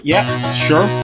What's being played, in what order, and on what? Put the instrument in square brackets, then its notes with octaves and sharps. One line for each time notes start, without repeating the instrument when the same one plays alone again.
[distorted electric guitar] B2 [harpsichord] C#5 E5
[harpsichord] D#4 F#4
C#4 E4
D#4 F#4
D#4 F#4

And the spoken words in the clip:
Yeah. Sure.